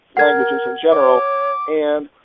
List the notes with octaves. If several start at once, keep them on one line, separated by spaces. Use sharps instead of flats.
A#4 F#5 G#6
C#5 D6